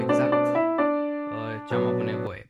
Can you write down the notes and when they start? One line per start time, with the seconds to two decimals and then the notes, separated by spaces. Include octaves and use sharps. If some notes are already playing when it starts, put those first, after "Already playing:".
Already playing: B2 A3 C4
0.09 D4 D5
0.32 D4 D5
0.55 E4 E5
0.78 D4 D5
1.70 B2 F#3 B3